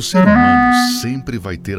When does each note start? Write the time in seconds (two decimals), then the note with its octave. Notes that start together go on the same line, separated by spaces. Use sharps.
0.14 F#3
0.26 G#3
0.35 B3